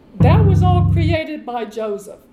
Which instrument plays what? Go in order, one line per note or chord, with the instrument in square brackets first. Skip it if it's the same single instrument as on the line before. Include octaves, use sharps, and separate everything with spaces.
[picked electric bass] D2 G2 C#3 E3